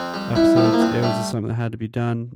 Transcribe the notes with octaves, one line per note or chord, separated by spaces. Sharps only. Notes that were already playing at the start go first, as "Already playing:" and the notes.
Already playing: F2 C4
G3
F2 E4
F3 G3
A3
A#3
G2 C4
G3 A3